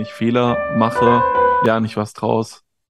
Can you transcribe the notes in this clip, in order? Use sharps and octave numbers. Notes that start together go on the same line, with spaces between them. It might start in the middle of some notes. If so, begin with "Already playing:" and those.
Already playing: D5
D5
B4
C5
B4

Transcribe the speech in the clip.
ich Fehler mache, lerne ich was draus